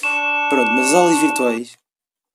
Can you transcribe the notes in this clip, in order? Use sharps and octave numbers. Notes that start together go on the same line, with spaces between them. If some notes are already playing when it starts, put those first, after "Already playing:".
D4 C#6 E7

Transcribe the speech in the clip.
Pronto, mas as aulas virtuais